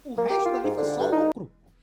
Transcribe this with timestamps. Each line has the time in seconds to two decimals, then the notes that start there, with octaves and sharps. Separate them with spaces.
0.18 A#3
0.30 G4
0.45 F4
0.64 G#2
0.78 D3
0.99 G2
1.12 D#4